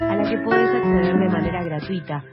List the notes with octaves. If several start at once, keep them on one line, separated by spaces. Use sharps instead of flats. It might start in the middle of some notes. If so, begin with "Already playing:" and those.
Already playing: E4
C#4
C#3 F#4
F#3
G#2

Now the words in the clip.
a la que puedes acceder de manera gratuita